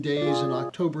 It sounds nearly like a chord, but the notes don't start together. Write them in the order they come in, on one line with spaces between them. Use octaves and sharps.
D5 F4 G#4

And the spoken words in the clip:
days in October